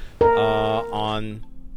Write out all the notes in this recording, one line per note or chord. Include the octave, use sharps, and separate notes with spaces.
A#4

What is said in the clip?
uh, on